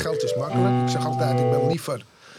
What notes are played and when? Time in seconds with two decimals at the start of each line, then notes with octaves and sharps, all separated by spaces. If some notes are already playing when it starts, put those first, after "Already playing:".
0.04 A4
0.16 B4
0.27 D5
0.38 E5
0.50 B2 G5
1.04 G5
1.16 B2 E5
1.32 B4
1.39 A4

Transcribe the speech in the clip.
Geld is makkelijk. Ik zeg altijd, ik ben liever